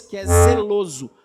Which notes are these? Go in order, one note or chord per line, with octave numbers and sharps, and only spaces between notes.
F2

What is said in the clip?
que é zeloso,